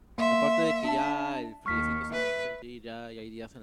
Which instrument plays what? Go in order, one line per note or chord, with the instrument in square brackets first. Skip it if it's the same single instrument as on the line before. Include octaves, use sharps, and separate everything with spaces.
[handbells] A#3 C6 [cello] E5
[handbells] D4 A5
[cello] D#2 [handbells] C#6 F6 B6
[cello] B4 [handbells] E5